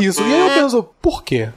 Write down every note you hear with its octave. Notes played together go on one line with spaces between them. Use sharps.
D3
C#4